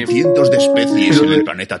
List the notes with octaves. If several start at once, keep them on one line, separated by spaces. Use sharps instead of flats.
F4
C#5
C#5
C#4
C#4
D#4
D#4
D#4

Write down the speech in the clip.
que. cientos de especies Yo en el planeta